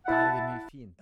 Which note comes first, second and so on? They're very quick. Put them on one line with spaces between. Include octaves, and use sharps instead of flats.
F#5 E4 A5